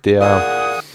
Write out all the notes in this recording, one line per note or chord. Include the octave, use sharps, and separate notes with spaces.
A#2 G#4 F#5 D#6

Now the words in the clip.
der